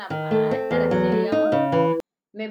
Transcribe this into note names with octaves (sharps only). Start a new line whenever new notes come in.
D#3
A3
C4
E2
F#3
A3
D#4
C#3
E3